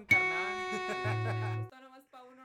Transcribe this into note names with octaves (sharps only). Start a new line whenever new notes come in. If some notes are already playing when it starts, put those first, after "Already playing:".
F#4 C#7
A2